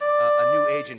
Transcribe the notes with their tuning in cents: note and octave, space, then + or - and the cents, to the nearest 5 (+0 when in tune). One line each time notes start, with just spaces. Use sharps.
D5 +10